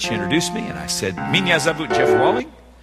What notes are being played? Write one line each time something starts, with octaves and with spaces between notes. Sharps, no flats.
F3
C#2
F4 F#4 A4 D5 F#5
A2 F#4